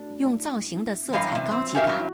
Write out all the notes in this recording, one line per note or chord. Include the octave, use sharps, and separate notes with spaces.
F#2 G3 D#5 F5
C3
C4
C#4 G4 A#4 E5 F5
G2 F#3